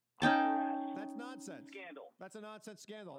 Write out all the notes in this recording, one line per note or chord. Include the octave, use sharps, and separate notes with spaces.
C#4 D#4 G5 A5